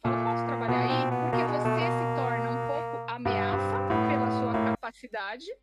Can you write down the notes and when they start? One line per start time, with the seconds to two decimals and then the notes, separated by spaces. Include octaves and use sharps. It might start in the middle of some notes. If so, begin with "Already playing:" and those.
0.04 A#2 A3
0.26 A#3
0.47 A#3
0.68 B2 B3
0.89 C4
1.11 B3
1.33 B2 A#3
1.49 G#3
1.65 B2 A3
1.81 A#3
3.25 G2 B3
3.53 G2
3.58 C4
3.90 A2 B3
4.54 A2 A#3